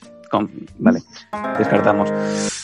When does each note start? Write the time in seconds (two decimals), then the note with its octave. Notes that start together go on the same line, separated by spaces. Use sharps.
1.33 G#3
1.44 C3
1.55 C#3
1.66 D#3
1.77 G#2